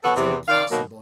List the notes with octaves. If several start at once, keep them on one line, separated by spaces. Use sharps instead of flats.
B2 F#3 B3 F#4 A4
E2 C3
D#3 D5 F5
B2 D#3 F#3 A#3